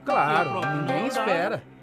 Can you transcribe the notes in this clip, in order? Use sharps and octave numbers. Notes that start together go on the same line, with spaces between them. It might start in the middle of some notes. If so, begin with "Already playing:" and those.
G4
G4
G3
C4
C4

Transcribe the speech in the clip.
Claro, próprio ninguém não andava, espera.